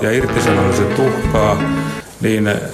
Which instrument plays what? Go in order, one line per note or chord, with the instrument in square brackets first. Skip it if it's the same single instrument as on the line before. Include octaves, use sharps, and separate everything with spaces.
[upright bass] G#2 [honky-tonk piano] E3
[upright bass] A2
[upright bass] B2 [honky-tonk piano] E3
[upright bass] D#3
[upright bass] B2 [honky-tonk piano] B3
[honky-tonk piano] G#3
A3
A3
[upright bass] D#3 [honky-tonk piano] A3
[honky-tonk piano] A3
C#4
A3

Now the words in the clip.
ja irtisanomiset uhkaa, niin